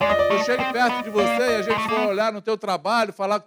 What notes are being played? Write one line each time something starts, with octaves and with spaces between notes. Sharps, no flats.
G#3 D5
D#5
D5
A3
C4
B3
A#3 D5
D#5
G#3
A3
A#3
B3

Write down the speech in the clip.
eu chego perto de você e a gente for olhar no teu trabalho, falar com